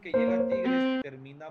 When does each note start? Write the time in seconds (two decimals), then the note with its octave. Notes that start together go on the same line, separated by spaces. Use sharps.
0.14 A#3 C5
0.27 C#5
0.39 C5
0.52 C5
0.64 C4